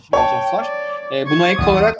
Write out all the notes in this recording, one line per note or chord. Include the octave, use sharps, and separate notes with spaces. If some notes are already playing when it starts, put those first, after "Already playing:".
C#5 G5 A5
D5
C#6 G#6
E2 D#6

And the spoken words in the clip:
filozoflar. Eee, buna ek olarak